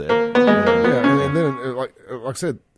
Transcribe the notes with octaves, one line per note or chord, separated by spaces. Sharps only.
A#3
B3
G#3
A#3
B3
C#4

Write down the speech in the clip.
it. And Yeah, and, and then uh, like uh, like I said,